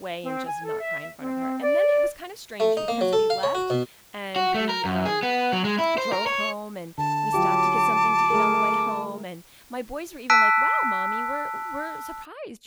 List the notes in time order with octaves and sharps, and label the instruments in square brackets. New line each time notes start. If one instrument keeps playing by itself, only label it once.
[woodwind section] C4
G#5
A4
E5
C4
D5
[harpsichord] A3
D#4
A#3
F#3
A4
F5
C#5
F#4
B2
[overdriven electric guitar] F#4
A3
A#4
F#2
G#4
B3
F#3
G#3
E4
C5
A#4
C#5
[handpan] D3 [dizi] A5
[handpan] F#3 F4 G4 [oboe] D6
[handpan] A3 G#4 A#4
[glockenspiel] A5 E6 F#6 B6 D7